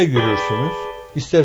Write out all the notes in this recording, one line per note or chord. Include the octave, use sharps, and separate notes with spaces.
G#4 B4 D5 G5 A5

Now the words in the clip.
yürürsünüz, ister